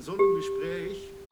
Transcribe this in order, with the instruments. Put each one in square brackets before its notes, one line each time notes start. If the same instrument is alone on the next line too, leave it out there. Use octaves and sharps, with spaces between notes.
[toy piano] G4